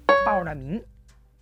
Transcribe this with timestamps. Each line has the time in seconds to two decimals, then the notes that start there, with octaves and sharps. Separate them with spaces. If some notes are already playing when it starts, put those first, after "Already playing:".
0.09 C#5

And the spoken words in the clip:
报了名，